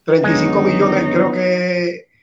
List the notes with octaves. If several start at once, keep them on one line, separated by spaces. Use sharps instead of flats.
F#2 D3 D#3 G#3 B3 D#4 C#5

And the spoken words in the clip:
35 millones creo que